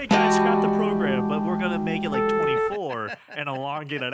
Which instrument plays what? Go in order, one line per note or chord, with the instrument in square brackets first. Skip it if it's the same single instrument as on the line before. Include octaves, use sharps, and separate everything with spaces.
[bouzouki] E3 G3 F#4 [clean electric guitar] G#3 D#5 [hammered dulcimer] G4 F#5 A5
[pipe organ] A4